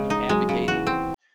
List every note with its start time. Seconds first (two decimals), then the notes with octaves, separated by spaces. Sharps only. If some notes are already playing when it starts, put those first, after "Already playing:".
Already playing: C#3 G#3
0.10 D#4
0.29 F#3 G#3
0.49 C#3
0.68 E3 F#4
0.87 C4